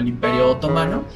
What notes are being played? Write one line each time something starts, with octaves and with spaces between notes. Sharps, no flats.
A3
C#3